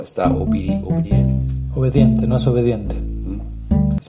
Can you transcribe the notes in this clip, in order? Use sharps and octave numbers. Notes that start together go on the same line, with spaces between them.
E1 E2 D3 C4
A3
G3
E3
C2 C3 G3
C2 C3 A3
A1 A2
D2 D3 G3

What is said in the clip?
está obedi- obediente. Obediente, no es obediente. ¿Mm? Es